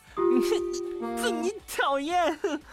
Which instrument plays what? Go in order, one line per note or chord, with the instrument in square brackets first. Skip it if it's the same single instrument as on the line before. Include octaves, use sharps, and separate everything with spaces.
[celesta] F4 G4 D#6
[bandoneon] A#3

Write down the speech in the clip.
你你讨厌！